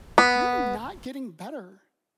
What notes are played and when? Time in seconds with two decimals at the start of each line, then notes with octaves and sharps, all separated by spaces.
0.18 B3